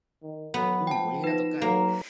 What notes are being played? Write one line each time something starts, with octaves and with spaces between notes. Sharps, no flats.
D#3
F#3 B3
F3 G5 A5
D#4 B4 A#6 E7
F#3 A#3